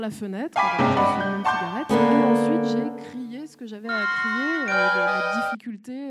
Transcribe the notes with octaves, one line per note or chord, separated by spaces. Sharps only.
F5 G5 G#5 B5 D6 B6
G1 G#2 C3 C#4 D4 G5
D5 D#5 F#5 B5
G6
F#5 A5 C6 D6 G6
D3 A#3 B3 C#4
F#4 C6 F6
B4 D5 G5 G#5 F6 D7
D#5 G5